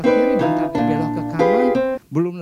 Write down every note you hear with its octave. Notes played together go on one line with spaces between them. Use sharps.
C4 D#4 B4 D5
E3 D#4 F4
A#2 D4
F4 G4 G#4 B4
C4